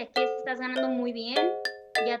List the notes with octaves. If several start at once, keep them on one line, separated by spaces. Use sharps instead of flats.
A4 C5 F#5
C5 E5
G#4 C5 D#5 F#5
A6
A4 D#5 F#5 A6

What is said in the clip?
aquí estás ganando muy bien? Ya